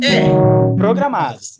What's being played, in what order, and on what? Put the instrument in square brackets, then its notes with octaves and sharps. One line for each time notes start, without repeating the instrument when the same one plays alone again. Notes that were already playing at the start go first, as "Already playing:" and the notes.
Already playing: [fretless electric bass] B3
[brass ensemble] D#3 F#3 [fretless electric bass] G#3
[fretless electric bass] C#3
A#2
C#4
F#3